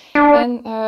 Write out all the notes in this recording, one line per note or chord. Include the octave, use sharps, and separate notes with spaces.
D4